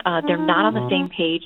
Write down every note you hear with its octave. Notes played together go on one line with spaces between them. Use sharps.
D4
D#4
D#4
B2
C#4